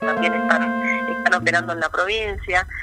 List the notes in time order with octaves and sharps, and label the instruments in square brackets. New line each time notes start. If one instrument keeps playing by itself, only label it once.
[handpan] A#3 A4 [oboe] C#5 [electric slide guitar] E5
[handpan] A3 F5 [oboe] C5
[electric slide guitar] A#3
[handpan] A#2 E4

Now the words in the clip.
también están, están operando en la provincia.